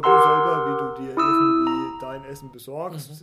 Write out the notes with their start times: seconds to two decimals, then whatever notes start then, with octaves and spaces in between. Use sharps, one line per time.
0.03 G4 A#4 F#5 A#5 C6 E6
1.17 E4 D#6 E6
1.67 A#5